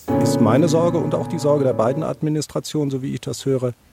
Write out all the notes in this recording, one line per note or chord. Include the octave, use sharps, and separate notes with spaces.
A#2 D3 B3 C#4